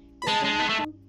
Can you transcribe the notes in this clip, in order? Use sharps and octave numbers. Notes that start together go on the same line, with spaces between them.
B5
G#3 A5
G#3
B3
A3